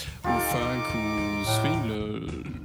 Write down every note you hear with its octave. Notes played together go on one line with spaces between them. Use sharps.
D#4 F4 G4 A4 D6
A2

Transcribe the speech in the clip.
ou funk ou swing, le,